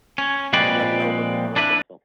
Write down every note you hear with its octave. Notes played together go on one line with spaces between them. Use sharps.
C#4
A#2 F3 G#3 C4 B4 D5
D4 E4 B4